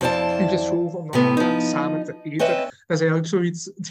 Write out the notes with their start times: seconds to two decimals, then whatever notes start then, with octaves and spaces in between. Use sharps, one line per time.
0.01 F2 E4 C5 D5 F5 A5
1.13 A2 C3 B3 A4
1.37 F3 D#4
2.39 C4 C#4 B4 D#5 E5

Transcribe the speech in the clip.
geschoven om dan ja, samen te eten. Dat is eigenlijk zoiets